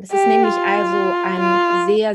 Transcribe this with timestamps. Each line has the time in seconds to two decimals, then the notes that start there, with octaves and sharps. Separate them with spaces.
0.11 G4
0.43 F4
1.40 F4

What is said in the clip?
Das ist nämlich also ein sehr,